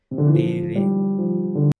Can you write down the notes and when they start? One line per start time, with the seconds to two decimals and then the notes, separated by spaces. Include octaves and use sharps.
0.11 C3
0.18 D3
0.27 E3
0.34 F3
0.76 G3
1.18 F3
1.55 D3